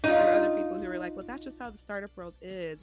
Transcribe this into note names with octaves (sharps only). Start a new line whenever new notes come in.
D#4 F4